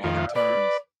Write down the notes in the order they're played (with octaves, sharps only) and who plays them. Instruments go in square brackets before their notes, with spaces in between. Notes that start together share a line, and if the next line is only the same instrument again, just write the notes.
[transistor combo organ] F2 D#3 F4
[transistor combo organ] B4 D6 [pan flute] D5